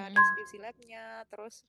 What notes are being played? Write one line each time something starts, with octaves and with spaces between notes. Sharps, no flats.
C6 G#6